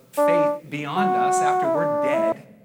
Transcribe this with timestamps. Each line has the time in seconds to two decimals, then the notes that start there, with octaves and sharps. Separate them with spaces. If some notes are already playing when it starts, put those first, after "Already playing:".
0.18 D4
0.96 F#4
1.65 E4
1.75 D4
2.14 E4